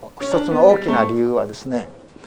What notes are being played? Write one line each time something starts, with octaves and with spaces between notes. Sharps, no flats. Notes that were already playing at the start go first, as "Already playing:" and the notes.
C#4
D4
B3
G3
A3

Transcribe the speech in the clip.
一つの大きな理由はですね